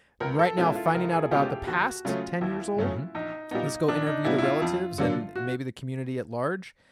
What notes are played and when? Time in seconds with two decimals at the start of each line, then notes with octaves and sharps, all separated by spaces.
0.20 C#2 A#4
0.39 A4
0.57 B2 G#3 C#4 E4 F4
0.75 F4
0.94 C#2 A#4
1.13 G#4
1.31 B2 G#3 C#4 F4 G4
1.50 G4
1.67 D#2 F#4
2.05 C#3 F#3 A3 C#4 F4
2.41 D#2 E4
2.78 C#3 F#3 A3 C#4
3.15 A#1 D#4
3.51 A#2 G3 B3 D#4
3.88 A#1 D4
4.07 D#4
4.25 A#2 G3 B3 E4
4.38 E4
4.43 F4
4.62 F2
4.98 D3 F#3 A#3 D4
5.36 F#4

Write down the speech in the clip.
right now, finding out about the past ten years old. Mhm. Let's go interview the relatives and maybe the community at large,